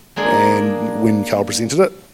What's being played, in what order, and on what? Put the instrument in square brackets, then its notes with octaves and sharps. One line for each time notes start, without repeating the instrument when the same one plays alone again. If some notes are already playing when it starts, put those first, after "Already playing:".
[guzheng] G#3 A#3 D4 G#4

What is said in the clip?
And when Carl presented it,